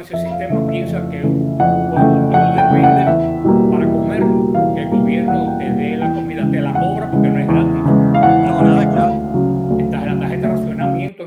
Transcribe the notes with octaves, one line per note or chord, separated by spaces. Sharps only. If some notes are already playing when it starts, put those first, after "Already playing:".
F2 E5
F5
C#3 E3 A3 E5
E5
F2
C#3 E3 A3
F2 F#5
C#3 E3 A3 G5
F2 F#5
G5
C#3 E3 A3
F#5
E2 E5
B2 G3 A#3
E2
B2 G3 A#3
E2 F5
B2 G3 A#3
E2 F#5
G5
B2 G3 A#3
E2 G5
C#3 E3 G#3
E2 F#5
C#3 E3 G#3
E2
C#3 E3 G#3
F5
E2 F#5
C#3 E3 G#3
D2 F5
C#3 F#3
D2
C#3 F#3
D2 E5
C#3 F#3 F5